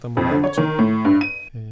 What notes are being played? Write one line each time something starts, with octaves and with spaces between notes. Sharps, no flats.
F2
D3
C#5
D#3
A2
G2
D#7